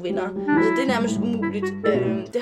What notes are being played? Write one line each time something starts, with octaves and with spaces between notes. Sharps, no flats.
G3
F#3
G3
E3 D4
F#3 E4
G2
G2
A2
G2
E4
F#4
A2 A4
B2
A2